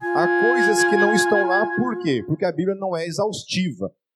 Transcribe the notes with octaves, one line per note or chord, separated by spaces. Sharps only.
F4 G#5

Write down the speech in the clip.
Há coisas que não estão lá, por quê? Porque a Bíblia não é exaustiva.